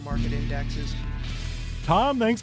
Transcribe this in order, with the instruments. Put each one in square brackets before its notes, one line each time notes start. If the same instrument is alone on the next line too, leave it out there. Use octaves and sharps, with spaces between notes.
[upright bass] D#1 G#1